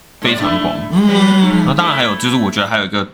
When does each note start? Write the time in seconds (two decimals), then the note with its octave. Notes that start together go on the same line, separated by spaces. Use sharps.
0.22 G#2 D5
0.39 A3 D4 E4
1.08 F3 F#3 B4
1.42 G2
1.80 A3 E4